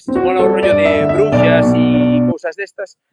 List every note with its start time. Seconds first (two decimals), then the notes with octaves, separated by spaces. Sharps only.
0.08 C4
0.16 F#4
0.39 G3 A4
0.63 D5
0.71 G2
0.85 E5
1.00 D3
1.09 E5
1.32 B1 D5
1.63 B2
1.94 D4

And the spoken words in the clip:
Se che mola o rollo de bruxas e cousas destas,